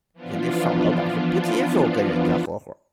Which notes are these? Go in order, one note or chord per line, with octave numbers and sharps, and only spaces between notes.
E3 F3 B3 D4 F4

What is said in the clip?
人家邵老板是不接受跟人家合伙。